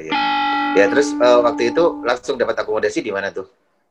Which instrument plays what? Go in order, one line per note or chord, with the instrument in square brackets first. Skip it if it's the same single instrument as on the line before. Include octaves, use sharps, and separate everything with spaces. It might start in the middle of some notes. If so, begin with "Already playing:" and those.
[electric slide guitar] D4 G#5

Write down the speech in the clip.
Ya. ya terus uh, waktu itu langsung dapat akomodasi di mana tuh?